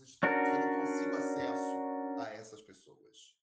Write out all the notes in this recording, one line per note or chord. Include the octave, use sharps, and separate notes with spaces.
C#4 D4 F#4 A#4